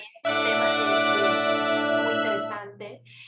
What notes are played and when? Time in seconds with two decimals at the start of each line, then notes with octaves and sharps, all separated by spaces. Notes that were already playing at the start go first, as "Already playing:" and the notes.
0.25 A2 D4 D5 E5 F#5 F#6